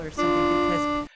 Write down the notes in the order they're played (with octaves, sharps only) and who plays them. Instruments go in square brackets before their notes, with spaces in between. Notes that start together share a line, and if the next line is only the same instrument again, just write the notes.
[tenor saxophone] D4 [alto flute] F4